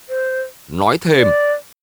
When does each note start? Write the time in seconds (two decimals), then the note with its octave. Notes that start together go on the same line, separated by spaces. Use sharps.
0.09 C5
1.19 D5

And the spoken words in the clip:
Nói thêm,